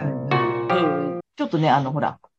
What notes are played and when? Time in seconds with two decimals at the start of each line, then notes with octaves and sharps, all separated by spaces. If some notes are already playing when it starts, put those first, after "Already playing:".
Already playing: C2
0.31 A#2 F#4
0.70 F3 G4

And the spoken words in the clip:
うんうん。うん、ちょっとね、あの、ほら、